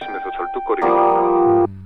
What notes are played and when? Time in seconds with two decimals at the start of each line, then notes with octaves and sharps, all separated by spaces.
0.01 G5
0.81 F3 G3 A#3 B3